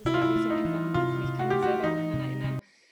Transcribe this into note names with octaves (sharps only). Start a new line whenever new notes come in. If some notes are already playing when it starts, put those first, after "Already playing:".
C3 E4
F4
E4
A3
D#4
E3
C3 F4
C3
F#4
A3 G4
F#4
E3 D#4
C3
C3